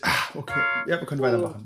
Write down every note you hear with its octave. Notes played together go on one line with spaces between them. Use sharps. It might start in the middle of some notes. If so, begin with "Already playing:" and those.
F4 A#4 C#5 F5